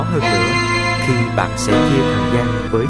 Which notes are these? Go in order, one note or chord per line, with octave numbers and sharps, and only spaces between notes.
F4 C7
D#3 B3 B4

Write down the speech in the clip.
hơn nữa Khi bạn sẽ chia thời gian với